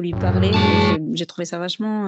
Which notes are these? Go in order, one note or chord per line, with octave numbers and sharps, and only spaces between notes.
F#2 A2
G#3 D4 C#5 A5